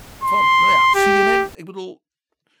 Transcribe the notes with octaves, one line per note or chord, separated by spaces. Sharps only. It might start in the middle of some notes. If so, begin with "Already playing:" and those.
C6
G4